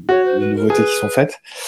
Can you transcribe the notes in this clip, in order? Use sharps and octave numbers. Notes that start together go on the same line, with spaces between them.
F#4 C#5
C5
B4
A#4
G#4 B4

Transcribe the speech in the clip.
de, nouveautés qui sont faites.